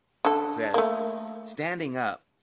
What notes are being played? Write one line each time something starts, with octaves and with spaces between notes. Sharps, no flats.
D3 A4
A3 A#3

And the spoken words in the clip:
says, Standing up,